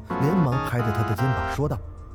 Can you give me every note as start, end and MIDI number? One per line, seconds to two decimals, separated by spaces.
0.10 0.45 53
0.10 0.45 54
0.10 0.45 57
0.10 0.45 59
0.10 0.45 61
0.52 0.69 51
0.52 0.69 61
0.52 0.69 68
0.52 0.69 81
0.52 0.69 87
0.52 0.69 89
0.79 1.14 56
0.79 1.14 64
0.79 1.14 65
0.79 1.14 75
0.79 1.14 78
1.18 1.54 60
1.18 1.54 67
1.18 1.54 70
1.18 1.54 76
1.18 1.54 77
1.18 1.54 79